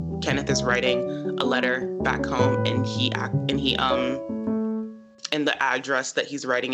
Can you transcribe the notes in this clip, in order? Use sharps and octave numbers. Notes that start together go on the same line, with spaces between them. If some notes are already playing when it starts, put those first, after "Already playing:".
Already playing: E2
G3
C#2
C#2
G3
F#3 D5
D3
F#3
B3
F#3
F#3
D2
C#4
A2 B4
A2
A2
A2
G3
C#3
D2
G3
E4 C#5
E4
A3
A3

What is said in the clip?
Kenneth is writing a letter back home and he act, and he, um, and the address that he's writing